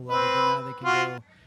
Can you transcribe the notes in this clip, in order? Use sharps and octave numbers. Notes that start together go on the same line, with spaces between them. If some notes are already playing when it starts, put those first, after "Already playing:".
C4 B4
F4 F#4